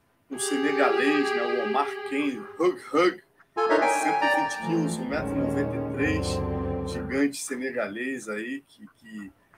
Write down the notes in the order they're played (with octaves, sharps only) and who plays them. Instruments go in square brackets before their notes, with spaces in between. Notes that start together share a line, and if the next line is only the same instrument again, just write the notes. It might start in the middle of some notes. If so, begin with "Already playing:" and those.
[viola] G4 G#4
[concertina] F4 A4 G#5
D4 D#4 A4 A#4 C#5 E5
G5 G#5
G#5
D5 G5 A#5
[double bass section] E3 F3 A3
A#1 D#2 D3 D#3 G#3 C#4
C#2 F#2 D3 C4